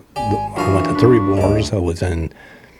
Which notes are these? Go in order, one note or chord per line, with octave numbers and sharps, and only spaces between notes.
G#1 G4 D5 G#5
F#2 E3 D4 F4 A#4 F5 C#6 D#6
F1 D4 B4
D2 C#3 A3 D#5 D6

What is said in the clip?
the- I went to three wars. I was in